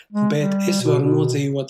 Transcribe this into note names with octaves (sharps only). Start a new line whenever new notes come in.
G#3
G3
B2
B2